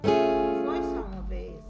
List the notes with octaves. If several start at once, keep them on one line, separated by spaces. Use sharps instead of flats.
A3 B3 C#4 F4 G#4